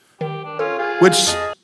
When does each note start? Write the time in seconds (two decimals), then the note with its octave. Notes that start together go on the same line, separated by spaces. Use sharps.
0.21 D#3 G4
0.45 D4
0.59 C#4 F4 A4
0.78 F4 G#4 F5
1.27 F2 G#4 D#5 A5 D#6